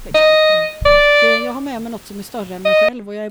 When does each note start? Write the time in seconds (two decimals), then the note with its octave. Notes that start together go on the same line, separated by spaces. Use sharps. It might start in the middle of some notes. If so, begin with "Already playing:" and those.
0.15 D#5
0.85 D5
2.65 D#5